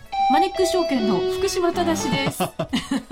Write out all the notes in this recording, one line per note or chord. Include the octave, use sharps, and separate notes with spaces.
G5
E5
F#4
G2
A4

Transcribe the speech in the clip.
マネックス証券の福島正です